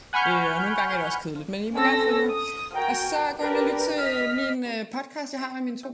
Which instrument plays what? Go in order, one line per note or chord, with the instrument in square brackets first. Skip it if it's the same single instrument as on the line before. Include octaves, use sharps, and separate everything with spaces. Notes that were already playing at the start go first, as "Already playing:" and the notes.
[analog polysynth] F#5 G#5 B5 C#6 F6 G6
[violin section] C4 C#4 A4 A5 E6 A#6
D#6
F#4 A#4 G5 G#5 A#5
D4 G4 A#4 B4
D#5 F6 B6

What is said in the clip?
Øh, og nogle gange er det også kedeligt, men I må gerne følge mig. Og så gå ind og lyt til min øh, podcast, jeg har med mine to